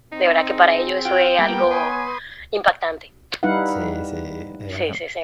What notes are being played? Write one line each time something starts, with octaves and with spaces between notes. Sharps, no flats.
C4 D#4
G#4
F4 F#4 G5
G3 A#3 B3
B4 C#5 G#5 C6 D#6
G3 D#4 E4 B4 F5 F#5